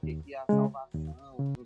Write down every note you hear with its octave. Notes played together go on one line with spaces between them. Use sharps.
D#2
C#3 G#3
D#2
C#3